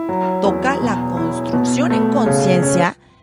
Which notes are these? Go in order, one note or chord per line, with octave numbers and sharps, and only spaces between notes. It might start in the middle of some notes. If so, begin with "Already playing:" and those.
Already playing: E4
F#3
E2
B2
E4
B2
A3
C#3
C#4